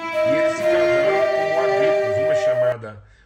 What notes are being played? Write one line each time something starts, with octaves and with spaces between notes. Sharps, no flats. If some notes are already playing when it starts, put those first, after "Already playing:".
Already playing: E4
D#5
F4 D#5
G4
E5
D#5
D5
D#5